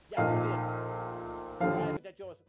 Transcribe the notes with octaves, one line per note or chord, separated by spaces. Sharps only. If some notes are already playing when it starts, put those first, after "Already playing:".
A#1 A#2 A3 D#4 F5
D#2 D3 F3 F5